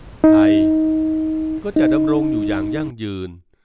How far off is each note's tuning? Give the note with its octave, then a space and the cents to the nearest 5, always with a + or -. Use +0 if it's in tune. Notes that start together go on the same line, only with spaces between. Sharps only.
D#4 +20
D#4 +5